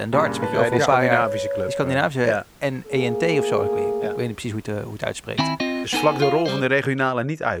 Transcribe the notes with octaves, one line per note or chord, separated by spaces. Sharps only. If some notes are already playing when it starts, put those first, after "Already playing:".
G2 A#2 C#3
B4 A5
C#5
A3 A#3 G#4
D#3 C4 E4 G#5 B5
C4 F4 D#5
B3 D#4 A4 G#5
F4 F5
G3 C5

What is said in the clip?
En darts, weet je wel, Ja, die een paar jaar. Scandinavische club. Die Scandinavische Ja. en ENT of zo. Ik weet, Ja. ik weet niet precies hoe het, eh, hoe het uitspreekt. Dus vlak de rol van de regionale niet uit.